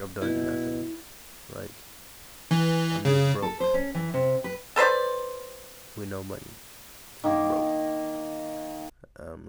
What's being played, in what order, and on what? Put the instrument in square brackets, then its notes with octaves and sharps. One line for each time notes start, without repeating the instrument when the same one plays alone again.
[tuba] B2 [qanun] E4
[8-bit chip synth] E3
C#3
[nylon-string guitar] A4
C5
C#4
E3
C3
B4
[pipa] A4 B4 C5 D5
[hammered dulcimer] D#3 A#3